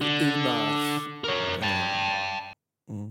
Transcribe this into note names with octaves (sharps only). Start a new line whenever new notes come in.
D3
A#4 C#5
G5 A5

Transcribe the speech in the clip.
yðnar uh, mm.